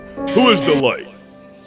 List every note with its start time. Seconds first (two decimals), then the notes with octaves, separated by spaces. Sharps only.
0.17 C#4
0.28 C#3
0.39 C#4
0.61 A#2 C4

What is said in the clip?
who is the light?